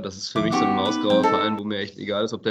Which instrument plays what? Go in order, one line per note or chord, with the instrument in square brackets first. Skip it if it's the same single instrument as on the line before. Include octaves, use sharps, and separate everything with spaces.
[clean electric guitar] D#2 F3 E5 [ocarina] E4 [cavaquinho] D6
[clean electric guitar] B3 C#4 [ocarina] D#4 [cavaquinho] F#4 G4 C#6
[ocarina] D#4 [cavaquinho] B4
[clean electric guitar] F#3 G#3 C4 [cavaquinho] G5
[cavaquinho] A4 [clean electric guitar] C5 D#5